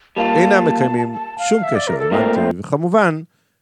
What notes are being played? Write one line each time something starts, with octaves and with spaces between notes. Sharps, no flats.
G3 A#3 F4 A5
A5
F5
E5
D5
A#4
A4
A#2 A3 C4 A#4
C5